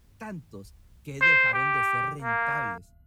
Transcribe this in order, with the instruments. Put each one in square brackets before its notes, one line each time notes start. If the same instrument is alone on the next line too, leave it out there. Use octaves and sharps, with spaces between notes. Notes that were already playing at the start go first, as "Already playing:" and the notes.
[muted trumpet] C5
G4
A#3